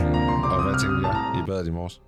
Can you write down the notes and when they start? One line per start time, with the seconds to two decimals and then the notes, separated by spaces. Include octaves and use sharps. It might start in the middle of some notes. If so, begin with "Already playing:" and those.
Already playing: C3 F3 A#3 D4
0.14 A#5
0.28 C6
0.43 C3 G3 C4 D6
0.59 D#6
0.74 F6
0.89 D#6
1.04 A2 G3 C4 A5
1.15 A#5